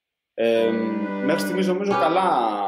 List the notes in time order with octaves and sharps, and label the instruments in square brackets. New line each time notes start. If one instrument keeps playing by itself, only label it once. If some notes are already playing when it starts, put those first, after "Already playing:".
[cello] G3 D4 [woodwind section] D#4 B4
[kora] C#4 G4 B4